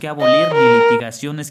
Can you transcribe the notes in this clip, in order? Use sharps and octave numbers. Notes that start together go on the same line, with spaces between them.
D#5
A#4